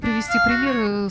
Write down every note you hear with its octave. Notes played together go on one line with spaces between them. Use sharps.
D4
F5
F#4
C#5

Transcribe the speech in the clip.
привести пример э,